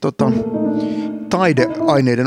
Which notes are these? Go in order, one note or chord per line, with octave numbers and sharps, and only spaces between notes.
A3
A#3
A3
D#4
D4
D#4
E4
D#4
E4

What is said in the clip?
tota, taideaineiden